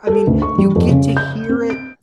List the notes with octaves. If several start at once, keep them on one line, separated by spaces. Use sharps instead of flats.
A4
D2
C#6
G3
F2
C#3
G6
C4
D7